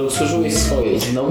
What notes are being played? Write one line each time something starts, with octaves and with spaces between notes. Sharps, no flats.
G#2 F5
A3
C2 E5
D#5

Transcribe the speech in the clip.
Odsłużyłeś swoje znowu...